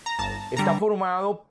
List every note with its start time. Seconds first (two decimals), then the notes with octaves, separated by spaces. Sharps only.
0.06 A#5
0.19 G1 A5
0.57 D3 G3 A#5